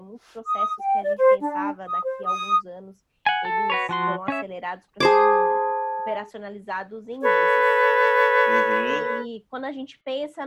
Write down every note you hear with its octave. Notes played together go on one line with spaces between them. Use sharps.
D#6
G5
D5
C5
D4
D#6
C5
D#6
F#5 G#5
A4
F#4 B4 C#5
F3 F#4 C6
C#4 C#5 E5
G#4 C5 A5 D6 G#6
A4 B4 C#5